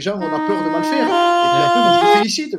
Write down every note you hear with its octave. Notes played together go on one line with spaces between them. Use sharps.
D#4
G4
F4
G#4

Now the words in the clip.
gens on a peur de mal faire et puis après moi je les félicite, je